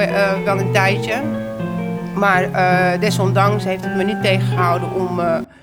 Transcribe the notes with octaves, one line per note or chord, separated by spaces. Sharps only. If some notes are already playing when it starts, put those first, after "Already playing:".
Already playing: F3
F#3 B4
A4
B2
A#4
A4
A2 A#4
C#5
A2
C#5
F3 C5
A#4
F3
C#3 G#4
F3
B2
F#3
G3
B2
G#4
F#3 G4
A#2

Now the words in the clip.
uh, wel een tijdje. Maar uh, desondanks heeft het me niet tegengehouden om